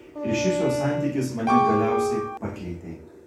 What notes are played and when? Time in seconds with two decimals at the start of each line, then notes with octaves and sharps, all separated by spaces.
0.17 D4
1.47 G#4 G5 C#6 D6